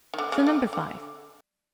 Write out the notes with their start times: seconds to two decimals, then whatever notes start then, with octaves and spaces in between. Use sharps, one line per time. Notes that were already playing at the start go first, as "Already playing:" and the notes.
0.14 D#3
0.18 D3
0.32 C#3
0.47 D3
0.73 D3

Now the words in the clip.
So, number five,